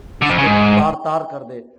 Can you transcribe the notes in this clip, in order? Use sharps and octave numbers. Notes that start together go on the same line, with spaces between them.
D3
F2
C#3
G#2